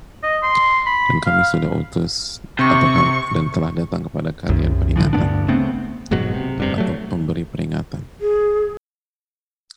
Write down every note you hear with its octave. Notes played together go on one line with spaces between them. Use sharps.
D#5
C6
B5
F5
C3 C#6
C2 F#2
A2 D3 E3 F3
D2 G2 B3 D4
C#3 A3 B3 C4
F#1 G#2 B2 F#3
C3
F1 G2 C3
F#3 A3
G#4